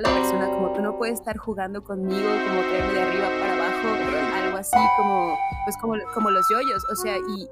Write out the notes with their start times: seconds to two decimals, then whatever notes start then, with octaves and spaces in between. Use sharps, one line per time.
0.05 F#3 G3 C4 C5
2.05 C4 D#4 F#4 C5 E5
4.73 F#5 G5 B5
6.05 E6
6.97 F#4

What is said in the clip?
la persona como tú no puedes estar jugando conmigo, como traerme de arriba para abajo, algo así como, pues como, como los yoyos, o sea, y,